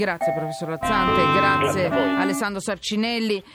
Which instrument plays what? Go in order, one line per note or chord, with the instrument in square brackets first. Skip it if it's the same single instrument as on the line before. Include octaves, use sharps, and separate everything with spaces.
[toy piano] E5 G5
[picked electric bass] D1 [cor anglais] C4 [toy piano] F5
[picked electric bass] E2 G2 D3 [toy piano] F#4 A4
[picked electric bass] C#4 [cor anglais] D4 [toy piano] E5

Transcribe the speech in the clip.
Grazie professor Azzante, grazie, Grazie. Alessandro Sarcinelli.